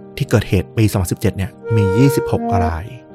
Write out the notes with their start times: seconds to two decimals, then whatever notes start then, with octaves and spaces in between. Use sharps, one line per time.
1.64 A#4
2.31 A#3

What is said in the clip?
ที่เกิดเหตุปี 2017 เนี่ยมี 26 ราย